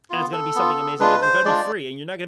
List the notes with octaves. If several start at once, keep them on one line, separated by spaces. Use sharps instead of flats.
B3 F4
A4
B3 F4
G#3 D4 F4 B4
C5
G#3 D4 F4 D5